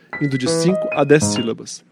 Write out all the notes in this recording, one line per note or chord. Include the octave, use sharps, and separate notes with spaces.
B6
E3
D#5
D#7
G#2
F7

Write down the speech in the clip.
indo de 5 a 10 sílabas.